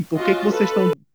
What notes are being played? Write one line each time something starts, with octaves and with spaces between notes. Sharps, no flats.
C#4 F4 F#4 D#5
A4 B4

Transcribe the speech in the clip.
por que, que vocês estão